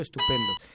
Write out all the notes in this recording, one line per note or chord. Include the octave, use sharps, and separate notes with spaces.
B5